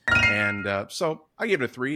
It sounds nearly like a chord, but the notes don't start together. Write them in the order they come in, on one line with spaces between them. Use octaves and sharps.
A#6 F6 D#7 F7 C7